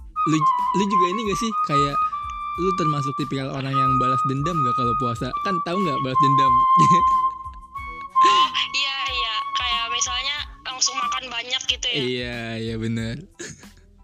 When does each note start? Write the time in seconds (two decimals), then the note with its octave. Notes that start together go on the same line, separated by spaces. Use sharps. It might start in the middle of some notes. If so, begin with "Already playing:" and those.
0.15 D#6
0.24 D6
0.33 C#6
0.41 C6
0.50 B5
0.66 C6
0.70 B5
0.90 C6
1.11 C#6
1.31 D6
1.50 D#6
1.70 D#6
1.91 D#6
2.11 D6
3.72 D#6
4.43 D6
4.53 D#6
5.32 D6
5.74 C#6
6.14 C6
7.74 C#6
8.15 C6
8.55 C#6
10.86 C#6
10.97 D6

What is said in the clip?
lu lu juga ini gak sih kayak lu termasuk tipikal orang yang balas dendam gak kalau puasa? Kan tahu nggak balas dendam? oh iya iya kayak misalnya langsung makan banyak gitu ya iya iya benar.